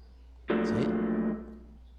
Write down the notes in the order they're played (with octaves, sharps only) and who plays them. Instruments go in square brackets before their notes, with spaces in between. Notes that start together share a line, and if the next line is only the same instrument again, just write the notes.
[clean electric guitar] F3 F#3 A3 A#3 D4